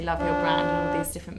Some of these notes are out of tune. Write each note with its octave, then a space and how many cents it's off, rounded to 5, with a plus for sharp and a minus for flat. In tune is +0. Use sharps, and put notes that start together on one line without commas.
F3 +0 D4 -25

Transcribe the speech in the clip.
love your brand and all these different